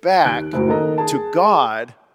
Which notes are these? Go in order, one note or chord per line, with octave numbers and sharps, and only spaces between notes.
D#2 F#6 D7
F#1 A2 F#4
D#3 A#3 A4 D#5 A#5
G#4 A5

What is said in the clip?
back to God